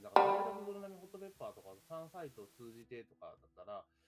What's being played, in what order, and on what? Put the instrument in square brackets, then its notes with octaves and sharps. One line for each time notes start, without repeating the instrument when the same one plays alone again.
[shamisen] G3